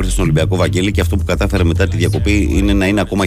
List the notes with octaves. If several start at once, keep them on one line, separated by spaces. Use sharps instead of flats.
F#1
D3
G2
E2
B1
F2
G#2
D2
A#1